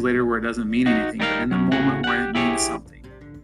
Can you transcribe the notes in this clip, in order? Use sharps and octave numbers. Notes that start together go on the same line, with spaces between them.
D#4 F#4
G3 D#4 A#4 D#5 F5
F#3 C#4
A2 C#3 F#4 G#4 F#5
G4 F#5
E4 G4 G#4 C#5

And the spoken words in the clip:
later where it doesn't mean anything, but in the moment where it means something.